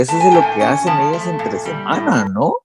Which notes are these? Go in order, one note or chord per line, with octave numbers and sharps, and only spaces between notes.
A3 A5
G#5
A#2 G5
G#5
C#4
F3 A5
A3
A#2
G3
A2